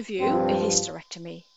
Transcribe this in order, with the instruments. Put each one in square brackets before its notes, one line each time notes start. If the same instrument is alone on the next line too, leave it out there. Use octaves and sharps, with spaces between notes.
[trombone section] G2 F3 C4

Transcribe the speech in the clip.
view, a hysterectomy